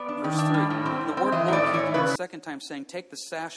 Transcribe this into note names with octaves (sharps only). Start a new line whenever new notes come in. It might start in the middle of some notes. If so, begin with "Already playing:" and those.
Already playing: B3 D5
D4
D#3
D4
G3
A2
C4
A2
C4
E3 D#5
A2 D5
A2
C#5
E3
C#3 B4